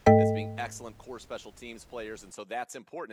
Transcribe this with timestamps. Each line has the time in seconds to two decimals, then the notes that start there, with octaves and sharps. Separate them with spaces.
0.06 G#2 A3 A4 D#5 G5 B6